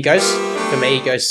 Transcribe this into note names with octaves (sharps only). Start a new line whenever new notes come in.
F3 G3 A#3 B3 F4 E5
F#3 A3 B3 D4 G4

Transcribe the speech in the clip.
goes for me. He goes